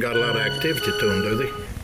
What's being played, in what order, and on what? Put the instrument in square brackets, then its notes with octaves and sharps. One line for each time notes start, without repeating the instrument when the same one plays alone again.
[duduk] C#3 [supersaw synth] F#6
[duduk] G#4